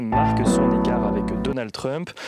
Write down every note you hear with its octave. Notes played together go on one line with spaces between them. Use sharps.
A1 A5
A2 F#3 B3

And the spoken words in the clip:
marque son écart avec Donald Trump.